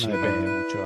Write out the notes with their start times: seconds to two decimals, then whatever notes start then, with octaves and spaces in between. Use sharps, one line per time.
0.11 E4 B4
0.22 D4
0.33 E4
0.45 B4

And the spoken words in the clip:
que no depende que- mucho.